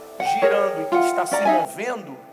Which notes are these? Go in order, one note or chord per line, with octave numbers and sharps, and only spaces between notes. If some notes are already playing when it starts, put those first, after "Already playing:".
F#5
G#4 A#4 C#5
F4 F#5
C#4 D5 A#5
D#4 E5 G#5